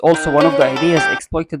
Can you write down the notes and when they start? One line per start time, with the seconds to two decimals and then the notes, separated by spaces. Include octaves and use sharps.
0.14 D#3
0.41 C#4
0.61 G3
0.76 A4
0.97 G4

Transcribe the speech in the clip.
also one of the ideas exploited